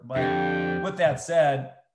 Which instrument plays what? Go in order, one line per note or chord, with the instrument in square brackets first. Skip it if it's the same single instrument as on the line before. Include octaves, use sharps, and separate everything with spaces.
[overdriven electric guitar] F2 [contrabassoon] D3 [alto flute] G4 [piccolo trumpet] G5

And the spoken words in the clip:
But with that said,